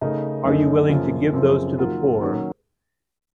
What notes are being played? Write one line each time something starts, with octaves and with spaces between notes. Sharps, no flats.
C#3 A3 D#4 A#4
F#2 D#3 A#3 D#4 A4
F#2 C#3 F3 A#3 F4
F#2 C#3 F3 C4
D#3 F#3 A#3 F4
D#3 F#3 A#3 C#4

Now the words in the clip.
are you willing to give those to the poor?